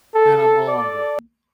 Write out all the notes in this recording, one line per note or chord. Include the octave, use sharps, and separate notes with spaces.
A4
D5